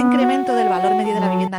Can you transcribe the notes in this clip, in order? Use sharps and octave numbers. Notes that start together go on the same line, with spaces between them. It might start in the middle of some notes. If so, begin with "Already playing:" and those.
Already playing: B3
F#4
F#4
F#4
F#3 A4